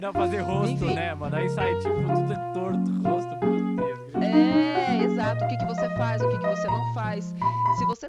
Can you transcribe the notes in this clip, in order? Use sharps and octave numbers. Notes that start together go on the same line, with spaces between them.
F#2 F4
C#3 F3 G#3
F#2 F#4
C#3 F3 G#3
A#4
F#2 A#4
G#4
C#3 F3 G#3
F4
B2
F#3 A#3 C#4
B2 F4
F#3 A#3 C#4 G#4
B2 B4
F#3 A#3 C#4 F#4
D#4
B2 D#4
F#4
F#3 A#3 C#4
G#4
A#2 D#5
F5
F3 G#3 F5
D#5
A#2 D#5
B4
F3 G#3
D#5
A#2 A#5
F3 G#3
A#2 B5
B5
F3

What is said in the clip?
Não, fazer rosto, Enfim. né, mano? Aí sai, tipo, tudo é torto, rosto, putz. É, exato. O que, que você faz, o que, que você não faz. Se você